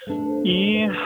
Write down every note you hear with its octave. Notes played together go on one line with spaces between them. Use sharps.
C5
A3 D4 A4 B4
C5
C5
B4